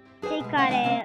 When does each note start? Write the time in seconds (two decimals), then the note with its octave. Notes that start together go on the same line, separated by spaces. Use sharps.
0.22 D4 G#4 B4 C5 G#5
0.40 B2 G#3
0.56 C3 A#3 C#4 F#5
0.69 D#3 G#3 D4 D5 G5 G#5
0.84 C3 A#3 C4 C#4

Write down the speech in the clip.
Cei care